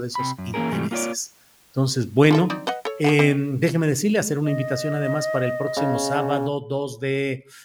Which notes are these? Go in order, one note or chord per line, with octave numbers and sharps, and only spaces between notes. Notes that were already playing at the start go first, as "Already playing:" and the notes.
C3 B5
F#2
E3 A#3 B3 C#4 G#4 A#4
G#2 C3 E3 F#3 G3 A3
A#3 F4 F#4 C#5 D5
F4 A4 E5
C4 D#4 D5
B4 D#5 F#5
A4 C#5
D#3 A4 F#5
C4 D#5
D#5
C#3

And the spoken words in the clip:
de esos intereses. Entonces, bueno, eh, déjeme decirle, hacer una invitación además para el próximo sábado 2 de